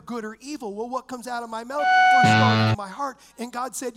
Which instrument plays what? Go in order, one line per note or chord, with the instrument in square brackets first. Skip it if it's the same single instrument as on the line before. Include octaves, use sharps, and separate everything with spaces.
[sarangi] F#5
[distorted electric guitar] A2